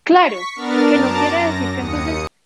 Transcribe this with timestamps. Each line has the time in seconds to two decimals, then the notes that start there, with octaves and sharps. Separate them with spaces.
0.20 C#6 B6
0.55 B3 D4 A#4 F6 A6
0.91 F#2 A5 A#5 D6 A6
1.35 F#2 A#6
1.77 D#2 D#6 C#7